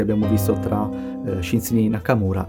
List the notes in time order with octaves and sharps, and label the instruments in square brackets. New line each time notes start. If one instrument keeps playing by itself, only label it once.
[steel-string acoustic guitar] G2 C4 D#5